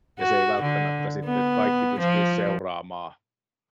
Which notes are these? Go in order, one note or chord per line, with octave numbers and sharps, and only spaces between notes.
F#4
D3
B3
F3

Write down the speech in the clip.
ja se ei välttämättä sitten, että kaikki pystyisi seuraamaan